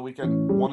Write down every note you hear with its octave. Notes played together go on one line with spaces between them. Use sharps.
A2 E3 C#4
G3